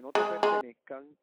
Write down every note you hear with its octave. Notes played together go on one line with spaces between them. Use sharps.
G#3
G#3